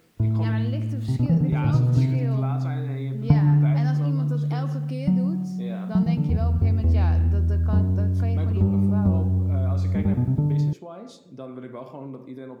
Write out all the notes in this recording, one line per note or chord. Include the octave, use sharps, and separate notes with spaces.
A2
C3
B2
E3
D3
D3
A2
B2
C3
D3
F#3
F#3
E3
D3
E2
E2
F#2
E2
F#2
G2
F#2
G2
G2
B2
C3
D3